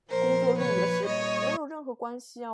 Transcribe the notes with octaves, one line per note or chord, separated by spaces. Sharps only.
A#2 F3 A#4 C5
B4 C#5
A#2 G3 C#5 D#5